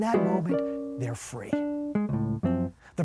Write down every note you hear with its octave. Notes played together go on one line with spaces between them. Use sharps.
G3 G#3 B3 E4 F#4 G#4
C#4 A#4 D5
D4
G#3
C#2 A2
F#2 F3 C4